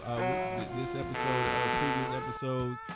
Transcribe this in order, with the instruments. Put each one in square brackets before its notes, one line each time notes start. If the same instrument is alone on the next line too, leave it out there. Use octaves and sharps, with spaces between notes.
[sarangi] F#3
F4
[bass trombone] B2 [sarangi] A4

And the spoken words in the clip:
Uh, we, th- this episode, uh, previous episodes.